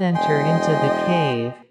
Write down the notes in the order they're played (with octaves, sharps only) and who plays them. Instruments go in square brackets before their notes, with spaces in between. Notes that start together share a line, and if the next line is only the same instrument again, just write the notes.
[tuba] E1 [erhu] D#5 [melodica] G5 C6 [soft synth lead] G#5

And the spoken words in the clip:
enter into the cave,